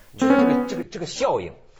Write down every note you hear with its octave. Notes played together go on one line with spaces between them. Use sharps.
C4
C#4
B3